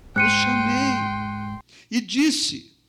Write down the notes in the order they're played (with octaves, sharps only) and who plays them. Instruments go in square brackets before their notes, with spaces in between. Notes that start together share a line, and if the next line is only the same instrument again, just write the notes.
[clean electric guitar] G#2 [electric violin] G5 C6 [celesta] F#6 C#7 D#7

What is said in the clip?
os chamei. E disse: